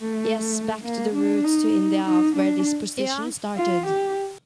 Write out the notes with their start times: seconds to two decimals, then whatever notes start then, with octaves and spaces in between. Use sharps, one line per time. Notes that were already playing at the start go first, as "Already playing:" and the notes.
Already playing: A3
0.84 A#3
1.14 D4
1.44 D#4
2.05 D#4
2.36 D4
3.56 F4
3.87 G4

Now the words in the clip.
Yes, back to the roots to India, where this position started.